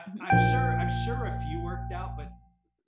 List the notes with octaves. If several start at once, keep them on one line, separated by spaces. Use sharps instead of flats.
A#1 G5